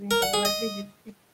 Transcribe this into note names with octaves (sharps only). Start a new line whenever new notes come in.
A#4
F#5
G#4
D#5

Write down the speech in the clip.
Então eu acredito que